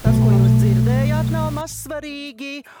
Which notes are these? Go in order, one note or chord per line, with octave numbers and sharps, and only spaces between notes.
B1 B2 A3